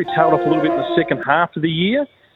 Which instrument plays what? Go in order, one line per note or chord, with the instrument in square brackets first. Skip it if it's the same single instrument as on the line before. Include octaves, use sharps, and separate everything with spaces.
[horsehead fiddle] F4 [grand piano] G5
[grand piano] F5
C5
A#4
C5
C#5
D#5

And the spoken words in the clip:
He tailed off a little bit in the second half of the year,